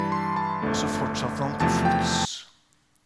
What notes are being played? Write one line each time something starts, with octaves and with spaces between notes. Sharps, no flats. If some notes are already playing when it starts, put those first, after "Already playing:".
Already playing: G2 E3 G3 A5 B5
C6
A5
G1 F2 D3 A3
E2 C3 F3 A3 A5
G5